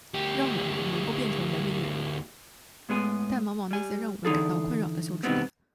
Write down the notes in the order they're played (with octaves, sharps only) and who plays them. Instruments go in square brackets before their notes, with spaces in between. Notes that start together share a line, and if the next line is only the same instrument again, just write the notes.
[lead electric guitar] D2 G4
[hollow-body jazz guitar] A2 G#3 B3 G#4
G3 G#5
D3 E3 D#4 G#4 A4
B2 D#3 F#3 G3 B3 C4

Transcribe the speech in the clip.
让我们能够变成文明人。但往往那些让我们感到困扰的羞耻感，